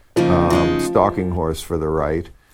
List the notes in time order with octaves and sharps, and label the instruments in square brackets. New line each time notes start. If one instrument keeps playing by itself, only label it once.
[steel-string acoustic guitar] C#3 A#3 D#4 [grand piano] F3
[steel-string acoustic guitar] C#3 G#3 D#4 [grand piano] F3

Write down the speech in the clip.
um, stalking horse for the right,